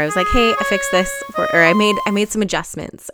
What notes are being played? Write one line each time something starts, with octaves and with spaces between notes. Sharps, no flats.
G#4
C#5
C#5
D#5
C6